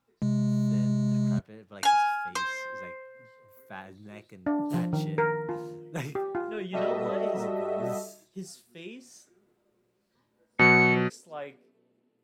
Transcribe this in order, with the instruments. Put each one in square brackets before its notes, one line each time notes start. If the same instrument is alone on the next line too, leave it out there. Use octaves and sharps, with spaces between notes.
[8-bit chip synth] C3 G#3
[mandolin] G#5 F6
C5
[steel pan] D4
F3
D#3
A#4
F4
G4
F4
[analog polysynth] G3 F#4 A4 D#5 E5
[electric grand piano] B2 F#3 [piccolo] C#7